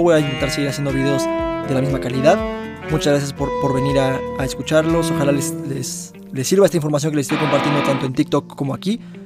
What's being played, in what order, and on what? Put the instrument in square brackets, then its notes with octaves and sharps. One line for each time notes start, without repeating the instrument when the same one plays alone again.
[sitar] D#3
[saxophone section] E4
F2
A3
F#3
[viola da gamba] B4
E3 E4
[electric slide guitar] G3 B3 C#4 D4 E4 G4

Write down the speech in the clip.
Voy a intentar seguir haciendo videos de la misma calidad. Muchas gracias por, por venir a, escucharlos. Ojalá les, les, sirva esta información que les estoy compartiendo tanto en TikTok como aquí